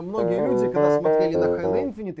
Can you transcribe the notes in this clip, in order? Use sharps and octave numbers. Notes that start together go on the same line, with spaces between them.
A#2
D3
B2
D3
D#3
F2
F#2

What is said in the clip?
многие люди, когда смотрели на Halo Infinite